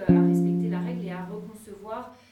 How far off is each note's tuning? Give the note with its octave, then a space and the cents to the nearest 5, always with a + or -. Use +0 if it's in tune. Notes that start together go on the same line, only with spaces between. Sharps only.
F3 +0 C#4 +15